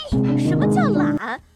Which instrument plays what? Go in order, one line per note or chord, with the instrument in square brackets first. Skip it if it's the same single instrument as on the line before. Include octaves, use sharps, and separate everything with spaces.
[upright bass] C3 [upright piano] G#3
[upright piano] D4
D#3
G#3
G#3
D4